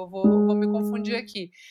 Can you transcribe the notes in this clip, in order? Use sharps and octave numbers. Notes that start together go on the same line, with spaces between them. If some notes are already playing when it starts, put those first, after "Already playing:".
G#3